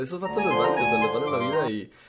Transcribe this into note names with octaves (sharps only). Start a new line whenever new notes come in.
D2 A#5
G#5
D3 F3 C6
A#5
D2 G#5
D3 F3 C6
G2 D6
C6
D#3 A#5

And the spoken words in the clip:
esos vatos les vale, o sea, les vale la vida y,